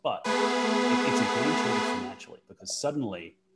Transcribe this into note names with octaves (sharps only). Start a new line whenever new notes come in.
A3 B3 G#4 B4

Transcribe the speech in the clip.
But it, it's a game changer financially because suddenly